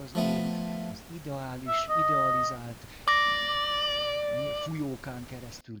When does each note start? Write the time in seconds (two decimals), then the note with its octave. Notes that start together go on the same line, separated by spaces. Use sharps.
0.15 F3 A3 B3
1.68 E5
1.89 D#5
3.08 D5 D6 A#6